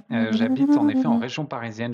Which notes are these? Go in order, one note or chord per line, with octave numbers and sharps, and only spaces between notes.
A#3
A3
A#3
C4
C#4
D4
D4
C4
A#3